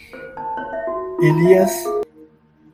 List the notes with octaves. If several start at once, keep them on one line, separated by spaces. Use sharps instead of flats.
C5
A5
C#5
E5
F#4
F4
A#5
E5
F5
G#4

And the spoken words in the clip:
Elias